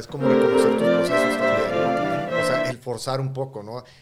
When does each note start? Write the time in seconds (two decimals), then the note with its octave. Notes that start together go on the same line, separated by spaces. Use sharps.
0.21 D3 A3 C4 G4 A#4
0.51 D3 A3 C4
0.81 F3 C4 A#4 D5
1.11 G3 A#3 D4 C5 E5
1.40 G3 D4 C5 E5
1.71 F3 A3 C4 D5 F5
2.00 E3 G3 D4
2.30 E3 A#3 D4 C5 E5